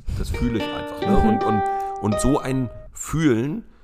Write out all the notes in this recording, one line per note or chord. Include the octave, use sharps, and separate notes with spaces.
A#4
D4
G4
G4
D#5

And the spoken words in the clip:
das fühle ich einfach. Mhm. Ne? Und, und, und so ein Fühlen